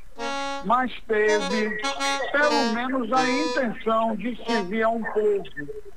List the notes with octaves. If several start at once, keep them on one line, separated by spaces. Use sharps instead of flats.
A#3 C#4
D#4
C#4
B3
C#4
C#4
B3
A#3
D#3 B3
A#3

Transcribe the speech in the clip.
mas teve pelo menos a intenção de servir a um povo.